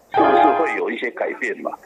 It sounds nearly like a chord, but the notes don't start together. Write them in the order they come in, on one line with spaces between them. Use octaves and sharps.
G5 G#4 D5 F4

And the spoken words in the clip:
是不是会有一些改变嘛？